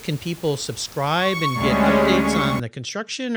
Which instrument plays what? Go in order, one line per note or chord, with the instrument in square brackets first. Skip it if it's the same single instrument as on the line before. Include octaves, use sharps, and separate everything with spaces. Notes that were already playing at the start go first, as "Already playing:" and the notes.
[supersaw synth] C#6
[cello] D2 [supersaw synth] G3 G#3 C#4
[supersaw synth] C#6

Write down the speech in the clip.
Can people subscribe and get updates on the construction?